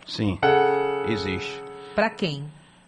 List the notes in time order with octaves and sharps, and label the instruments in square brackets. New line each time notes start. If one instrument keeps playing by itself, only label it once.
[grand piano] C#3 A4 F#5 G5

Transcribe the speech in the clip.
Sim, existe. Para quem?